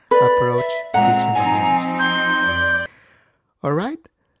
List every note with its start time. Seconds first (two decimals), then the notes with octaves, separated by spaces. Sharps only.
0.11 B4 D5
0.56 E5
0.94 A#2 G#3 C4 F#5 A#5
1.35 F3 C4 D#4 G#5
1.99 C6 G6
2.45 F2 D5